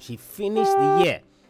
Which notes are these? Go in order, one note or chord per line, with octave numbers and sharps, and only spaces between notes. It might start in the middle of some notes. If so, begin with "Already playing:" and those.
G4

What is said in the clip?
She finished the year